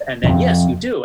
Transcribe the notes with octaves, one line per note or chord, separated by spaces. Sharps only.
F2 C3 F3